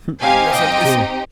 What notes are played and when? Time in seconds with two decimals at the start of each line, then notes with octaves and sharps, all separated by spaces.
0.21 C4 D#4 G4 F5 G#5
0.54 D#5 G5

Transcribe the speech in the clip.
no sé, es,